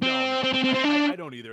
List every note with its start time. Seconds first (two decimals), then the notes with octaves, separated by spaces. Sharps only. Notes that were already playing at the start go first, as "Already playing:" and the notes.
0.02 C4
0.43 C4
0.54 C4
0.64 C4
0.74 C4
0.84 D4